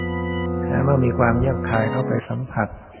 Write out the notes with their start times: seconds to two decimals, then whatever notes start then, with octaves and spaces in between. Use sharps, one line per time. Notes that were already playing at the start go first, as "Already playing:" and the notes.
Already playing: F2 F3 B3 B5
1.67 G#5
1.73 C#3 G#3 B3 A#5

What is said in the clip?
เมื่อมีความเยียบคายเข้าไปสัมผัส